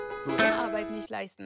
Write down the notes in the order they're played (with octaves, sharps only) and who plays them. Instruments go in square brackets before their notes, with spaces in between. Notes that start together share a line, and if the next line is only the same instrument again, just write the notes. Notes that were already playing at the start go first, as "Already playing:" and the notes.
Already playing: [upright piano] G#4 B4
G#4 B4
E4 G#4
[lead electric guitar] A3 [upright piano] E5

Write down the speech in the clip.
Care-Arbeit nicht leisten.